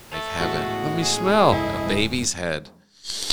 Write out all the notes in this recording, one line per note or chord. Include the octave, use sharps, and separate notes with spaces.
A3
E2 A2 C#3 G#3 F#4
G#4
F#1 C#2 G#2 E3 E4 A4 D#5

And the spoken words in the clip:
like heaven. Let me smell. A baby's head,